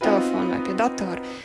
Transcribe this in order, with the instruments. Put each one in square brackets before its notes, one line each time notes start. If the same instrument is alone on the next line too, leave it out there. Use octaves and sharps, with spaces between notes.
[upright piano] B3 C4 D#4 F4 F#4 B4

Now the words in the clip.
telefona vai pie datora.